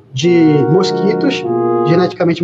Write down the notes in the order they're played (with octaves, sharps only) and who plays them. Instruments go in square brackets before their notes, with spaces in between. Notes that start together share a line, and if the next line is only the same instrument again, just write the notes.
[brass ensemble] B2 A#3 F#4 A#4
D3 F3 G#3
B2 A#3 F4 G#4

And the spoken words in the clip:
de mosquitos geneticamente